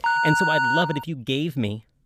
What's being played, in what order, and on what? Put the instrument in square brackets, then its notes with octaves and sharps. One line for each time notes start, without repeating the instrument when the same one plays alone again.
[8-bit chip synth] A#5 F#6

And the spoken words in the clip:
And so I'd love it if you gave me